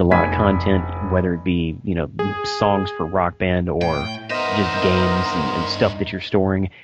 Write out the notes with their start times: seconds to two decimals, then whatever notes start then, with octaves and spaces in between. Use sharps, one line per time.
0.11 F1 G#5 B5 G#6 B6
2.19 G#4
3.82 A2 G5
4.30 G2 B3 D#4 A#4 C5 D#5 E5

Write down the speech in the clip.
a lot of content, whether it be you know songs for Rock Band or just games and, and stuff that you're storing,